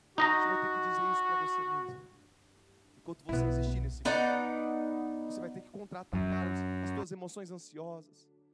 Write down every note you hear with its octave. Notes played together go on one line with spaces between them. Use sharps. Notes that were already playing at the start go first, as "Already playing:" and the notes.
D#4 F#4 D#5 A#5
B1 B3 E4
B3 D#4 D5 F#5
F#2